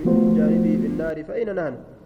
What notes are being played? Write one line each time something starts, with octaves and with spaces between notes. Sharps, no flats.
F3 A3 B3 F4 F#4 C5